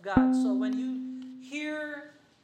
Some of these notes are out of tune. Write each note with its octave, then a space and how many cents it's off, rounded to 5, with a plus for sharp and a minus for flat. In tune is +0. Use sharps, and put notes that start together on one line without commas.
C4 -30